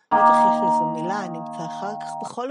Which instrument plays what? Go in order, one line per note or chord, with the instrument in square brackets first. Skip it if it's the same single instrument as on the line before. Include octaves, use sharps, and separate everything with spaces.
[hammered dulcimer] D#3 A#3